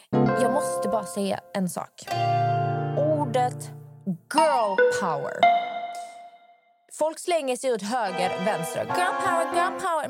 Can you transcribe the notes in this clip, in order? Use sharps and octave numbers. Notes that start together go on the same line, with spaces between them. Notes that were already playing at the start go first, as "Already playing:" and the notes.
C#3 G#3 B3 F4 A4
C5 F5
A#2 D3 F4 G4
A#5
B4
F5
B3 A#4 E5 G5
C4 C#4 F4 C#5 F#5 A5 F6
G3 F4 E5 F#5 G5